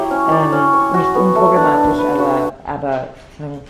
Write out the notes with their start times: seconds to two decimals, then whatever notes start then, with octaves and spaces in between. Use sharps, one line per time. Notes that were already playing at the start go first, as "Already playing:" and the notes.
Already playing: F#3 E4 G4
0.11 C#4
0.32 D5
0.52 C#4
0.74 C#5
0.94 F#4
1.15 B3
1.36 A3
1.56 D4
1.77 D4
1.98 B4
2.19 F#4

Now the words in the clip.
ähm, nicht unproblematisch, aber, aber